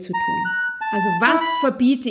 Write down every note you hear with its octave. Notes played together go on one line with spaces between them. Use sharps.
A#5
F#6
A5
E4
B5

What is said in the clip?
zu tun? Also was verbiete